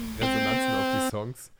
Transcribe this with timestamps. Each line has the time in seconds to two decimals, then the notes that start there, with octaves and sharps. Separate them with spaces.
0.23 C4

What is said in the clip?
Resonanzen auf die Songs.